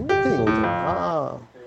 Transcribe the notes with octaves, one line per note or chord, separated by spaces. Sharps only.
G4
A2
F2